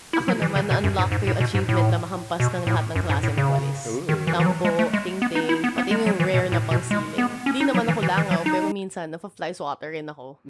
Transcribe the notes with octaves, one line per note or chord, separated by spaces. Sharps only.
E4
F#3
E3
C#3
B2
F#2
G#2
G#2
A2
B2
G#2
A2
B2
A2
F#2
G#2
A2
C#3
D#3
E3
E3
F#3
G#3
A3
G#3
B3
D#4
E4
B3
B3
G#3
F#3
E3
B2
A2
B2
G#3
B3
C#4
D#4
F#3
E3
E3
E3
F#3
D#4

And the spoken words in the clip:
Ako naman, na-unlock ko yung achievement na mahampas ng lahat ng klase ng walis. Ooh. Tambo, ting-ting, pati yung rare na pang ceiling. Di naman ako langaw, pero minsan, nafa-fly swatter rin ako.